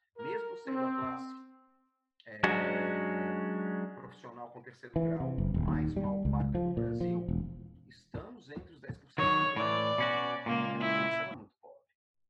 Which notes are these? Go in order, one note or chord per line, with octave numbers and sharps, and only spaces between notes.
A#4
C4
F#3 G#3 C#4 D4 F#4
E3
C3
F#1
D#1
D#2
G3
C#2
F3
A#2
F3
E1
D#3 F#3 C#5
A2 E3 D5
B2 C#4 F#4
C#2 A#2 A#3
E4